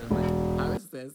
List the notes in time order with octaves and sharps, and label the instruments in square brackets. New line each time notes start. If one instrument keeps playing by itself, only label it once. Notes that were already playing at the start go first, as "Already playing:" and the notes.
[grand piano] E1